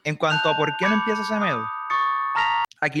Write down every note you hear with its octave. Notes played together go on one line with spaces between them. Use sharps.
A5 F#6 G6 F7
A5
B5 D6 G6 G#6 C#7
D#6
C#6 D#6 A6 C#7
A5 A#5 F6 A#6 B6 F7